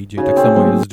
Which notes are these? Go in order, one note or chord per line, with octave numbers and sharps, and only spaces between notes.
C#3 D#4 F#4
C4
A3
F#3 A#3 C4